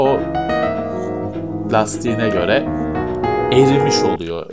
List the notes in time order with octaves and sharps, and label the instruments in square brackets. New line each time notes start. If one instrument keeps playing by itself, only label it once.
[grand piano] C#2 D#5
E3
C#3 F#5
A#3 D#5
G#2 E5
A#3
F#3
G#2
G#1
E3
G#2
G#3
G#1
E3
G#2 D#5
A#3 D#5
E1 E5
D#3
D#2
A#3
B1 F#4
F#3
A#2 G#4
B3
G#2 G#4
G#4
B3 A#4
F#3 G#4
D#4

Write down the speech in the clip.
o lastiğine göre erimiş oluyor.